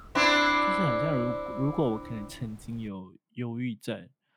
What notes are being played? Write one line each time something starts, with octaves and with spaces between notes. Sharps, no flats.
C4 D4 E4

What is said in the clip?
就是很像如如果我可能曾经有忧郁症，